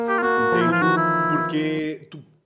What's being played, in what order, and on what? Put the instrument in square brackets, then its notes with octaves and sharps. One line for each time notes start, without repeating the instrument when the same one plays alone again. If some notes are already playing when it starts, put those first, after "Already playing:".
Already playing: [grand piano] A#3
[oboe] G4
F4
[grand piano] A#3 [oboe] F#4
[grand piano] A#3
F3
[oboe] E4
[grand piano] E3
[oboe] F4
[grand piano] D#3 [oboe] F#4
[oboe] E4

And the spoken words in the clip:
Entende? Uhum. Porque tu,